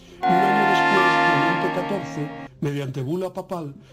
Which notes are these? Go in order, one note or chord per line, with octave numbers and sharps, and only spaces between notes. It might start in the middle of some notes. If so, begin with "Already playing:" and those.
D#3 A#3 C#4 F4 F#5 A5
D6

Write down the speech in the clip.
y un año después, Clemente XIV, mediante bula papal,